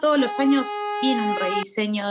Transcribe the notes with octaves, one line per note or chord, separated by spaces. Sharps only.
G#4
G#4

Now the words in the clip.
todos los años tiene un rediseño